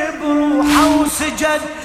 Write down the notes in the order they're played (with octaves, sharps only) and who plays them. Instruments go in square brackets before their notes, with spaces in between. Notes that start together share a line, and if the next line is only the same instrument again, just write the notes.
[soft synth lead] D4